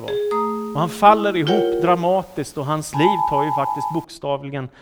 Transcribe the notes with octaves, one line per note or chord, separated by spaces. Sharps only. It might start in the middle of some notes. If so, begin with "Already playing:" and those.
G#4
A3 A#5 D#6
E4
F4 G4 A#4 C#5 F#5 G5
G#5 A5 B5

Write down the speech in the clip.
var. Och han faller ihop dramatiskt och hans liv tar ju faktiskt bokstavligen